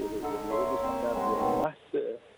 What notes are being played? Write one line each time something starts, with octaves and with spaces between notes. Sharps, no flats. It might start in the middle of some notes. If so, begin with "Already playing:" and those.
D#4
D3 D#4 A4
A#4 C#5 E5 C6
A#3 C4 C5 C#5
G3 G#3 F#4 A#4
B2 D#3 A3